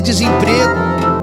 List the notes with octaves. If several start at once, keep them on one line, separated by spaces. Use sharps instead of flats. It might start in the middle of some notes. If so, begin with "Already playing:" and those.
C3 E3 B3 D4 D#4 B4
E2 E3 D#4 F5
A#5 F6
A4 A#4
E3 A3